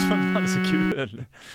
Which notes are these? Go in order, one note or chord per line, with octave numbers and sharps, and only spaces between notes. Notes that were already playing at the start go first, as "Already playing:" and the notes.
Already playing: F#3 C#4
D#4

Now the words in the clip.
som att de hade så kul.